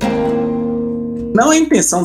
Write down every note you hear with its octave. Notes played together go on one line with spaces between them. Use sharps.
D#2 A#3 C4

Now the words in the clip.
Não é intenção